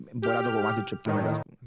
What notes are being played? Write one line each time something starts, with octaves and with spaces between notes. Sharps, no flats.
G4 F6
A2 D#3